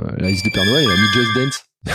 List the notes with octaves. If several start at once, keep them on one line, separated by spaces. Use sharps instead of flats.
D7
G#6 A6
D6 G6 C7